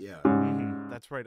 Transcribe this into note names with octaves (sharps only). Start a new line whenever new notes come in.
G#2 C#3 G3